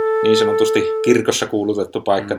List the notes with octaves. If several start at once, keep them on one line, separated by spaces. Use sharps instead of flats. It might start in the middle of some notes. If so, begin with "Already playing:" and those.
Already playing: A4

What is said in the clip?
niin sanotusti kirkossa kuulutettu paikka mm.